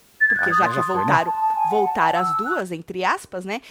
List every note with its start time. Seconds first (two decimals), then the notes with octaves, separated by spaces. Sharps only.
0.20 A6
0.28 G#6
0.36 F#6
0.51 D#6
0.66 C6
0.81 C6
0.95 A5
1.26 A5
1.55 G#5
1.70 F#5
1.85 A5
2.00 F#5
2.15 E6
2.45 F#6